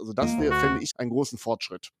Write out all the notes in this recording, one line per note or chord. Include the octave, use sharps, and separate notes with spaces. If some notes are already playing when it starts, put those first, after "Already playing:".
A#3 F4 D#5
D2
F#4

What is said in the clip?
Also das wäre fände ich einen großen Fortschritt.